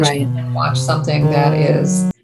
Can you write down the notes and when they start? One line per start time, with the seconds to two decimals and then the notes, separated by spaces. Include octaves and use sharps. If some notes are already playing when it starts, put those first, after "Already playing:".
0.15 B2
0.69 C3
1.22 D#3
1.75 F#3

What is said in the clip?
Right. children watch something that is